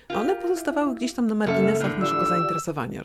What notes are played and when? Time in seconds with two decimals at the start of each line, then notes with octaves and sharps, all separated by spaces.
0.10 F4 G4 A#4
0.56 E4
1.46 F#2 C#3 A#3 A4 E5 F6
1.80 A2 D3
2.01 F4 G4 D5 E6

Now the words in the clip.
one pozostawały gdzieś tam na marginesach naszego zainteresowania,